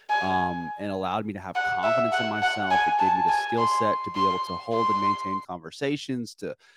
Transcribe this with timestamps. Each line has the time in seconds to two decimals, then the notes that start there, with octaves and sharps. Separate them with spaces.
0.10 G#5
1.55 F#5
1.83 E5
2.12 F#5
2.42 F#5
2.71 G#5
2.99 A5
3.29 G#5
3.58 C6
4.15 C6
4.73 C6